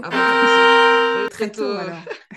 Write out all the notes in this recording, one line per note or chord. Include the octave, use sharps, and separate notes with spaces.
C4 A#4